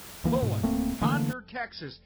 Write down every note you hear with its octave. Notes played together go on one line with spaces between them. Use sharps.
D2 E3 A#3
G#2 B2
D1 A3 A#3 C4
D3 E3 A3 A#3